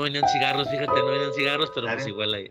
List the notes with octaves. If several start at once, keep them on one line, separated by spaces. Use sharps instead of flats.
F#5 G5
E5
A4 C5 C#5 B5 D#6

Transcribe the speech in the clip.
venían cigarros, fíjate, no venían cigarros, pero pues igual ahí,